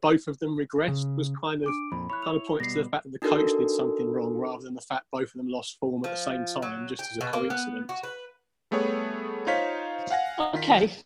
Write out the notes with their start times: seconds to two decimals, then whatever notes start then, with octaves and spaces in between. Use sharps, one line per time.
0.88 C#3
1.64 D4 D6 D7
1.92 F2 A#2 B5
2.10 E4 C#5 B5 F#6
2.22 F7
2.60 B2 G3 B3 A#6 C7
3.22 D4 D#4 F#4 A4 A#4
6.04 F3
6.62 F#3
6.99 G5
7.21 B2
7.33 A#3
7.50 B3
7.89 F#4
8.03 B4
8.71 G3 A3 B3 G#4 C#5
9.47 D#4 F4 C5 C#5 F5 B6
10.11 F5 F#5 G#5 A#6
10.53 D#3 F4 B6